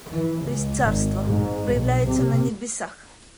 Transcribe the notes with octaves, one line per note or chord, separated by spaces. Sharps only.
E3
C#2
G#1
G#2
B1
C3